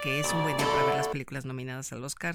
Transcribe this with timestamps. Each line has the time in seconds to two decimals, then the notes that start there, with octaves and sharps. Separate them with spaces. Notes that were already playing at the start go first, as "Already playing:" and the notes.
Already playing: D5
0.24 D2
0.59 D3 A3 E4 A4